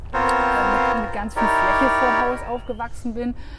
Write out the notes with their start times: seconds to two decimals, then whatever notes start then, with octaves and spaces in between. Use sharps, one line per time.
0.14 B3 C4 F4 A#4 C5 C#5
1.36 D#4 E4 G4 A#4 C#5 D5